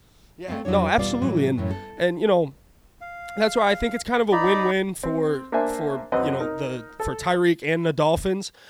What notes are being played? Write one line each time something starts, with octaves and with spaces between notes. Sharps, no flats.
A3 C4 C#4 F5
F2 F#3 A#3 D4 C#5
E2 B2 G3 F4 D5 F5
A2 E3 F#3
F#2 A2 E3
A4
F5
D#4 D5 A#5 B5
C4
A#3 D4 C5 E5 G#5
F#2 C4 B4 C5 D#5
D#4 A#4
A4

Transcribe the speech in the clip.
Yeah, no, absolutely. And and you know, that's why I think it's kind of a win-win for for you know the for Tyreek and the Dolphins,